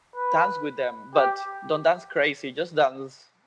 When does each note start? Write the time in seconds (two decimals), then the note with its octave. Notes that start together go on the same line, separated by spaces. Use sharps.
0.16 B4
1.15 G4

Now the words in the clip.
dance with them but don't dance crazy just dance